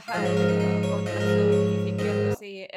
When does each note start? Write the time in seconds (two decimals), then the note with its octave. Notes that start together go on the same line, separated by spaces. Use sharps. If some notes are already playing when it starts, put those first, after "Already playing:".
0.08 F5
0.14 G#2 F3 D#5
0.25 C#5
0.37 A#4
0.49 D#4
0.60 D#4
0.83 C#5
1.06 G#2 F3 D#5
1.20 A#4
1.29 G#4
1.52 C#5
1.99 G#2 D#3 D#5